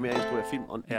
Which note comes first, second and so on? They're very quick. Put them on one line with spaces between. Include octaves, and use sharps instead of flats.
C4 A4 A3